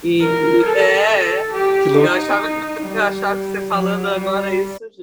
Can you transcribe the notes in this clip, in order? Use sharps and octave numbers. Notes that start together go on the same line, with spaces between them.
A#4
A4
A4
G4
D#4
G3
F#3
G3